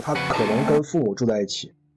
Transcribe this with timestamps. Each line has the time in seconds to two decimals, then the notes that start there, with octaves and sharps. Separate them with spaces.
0.15 F2 C#3 C#4 F#4 B4 F#5
0.34 D4 F4 G4 A4 A5 A#5
0.48 G#3 A3 C4